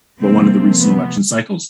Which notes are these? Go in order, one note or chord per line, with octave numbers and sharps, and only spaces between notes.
C3 F3 A3 A#3 C4
B3